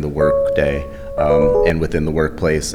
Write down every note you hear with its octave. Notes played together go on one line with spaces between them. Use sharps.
C#5
D5
B4
B4
G#4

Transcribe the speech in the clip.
the workday um, and within the workplace.